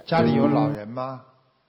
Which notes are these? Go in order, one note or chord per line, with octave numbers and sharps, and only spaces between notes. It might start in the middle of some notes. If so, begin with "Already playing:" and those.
A#2 A#3
D3 D4